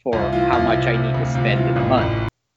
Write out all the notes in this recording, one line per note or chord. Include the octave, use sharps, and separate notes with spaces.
C2 F4
E3 F4
C2
C3
C3
D2
C3 F4
E3 F4
A1
A1